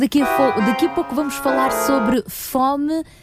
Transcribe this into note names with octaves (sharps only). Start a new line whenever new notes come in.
E4 F#4 G4 B4 G5 D#6
C4 G5 A#5 C6 G6
C#3
C#4
F3 D4 E4 G4 B4
F3 A3 G#4 A#4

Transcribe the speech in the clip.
Daqui a, daqui a pouco vamos falar sobre fome